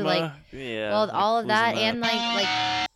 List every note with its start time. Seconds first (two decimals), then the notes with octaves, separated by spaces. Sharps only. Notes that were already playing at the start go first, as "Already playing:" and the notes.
2.04 A#3
2.39 D#4 F#5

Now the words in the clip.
too, like yeah, well, like all of that, that and like like